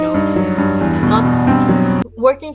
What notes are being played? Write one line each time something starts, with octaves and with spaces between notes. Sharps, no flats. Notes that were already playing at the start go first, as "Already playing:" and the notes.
Already playing: D#4 D#5
G2
F#3
G2
E2
B2
B2
G2 C4 C5
F#3